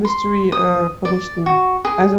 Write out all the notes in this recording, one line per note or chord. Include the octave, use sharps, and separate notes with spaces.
C6
D#6
D5
F#4
G#4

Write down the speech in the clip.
Mystery-Berichten. Also